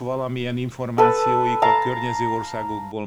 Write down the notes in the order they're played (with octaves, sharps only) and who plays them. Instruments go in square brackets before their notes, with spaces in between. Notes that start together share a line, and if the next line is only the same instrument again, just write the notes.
[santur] A4 B4
F5 A5 A#5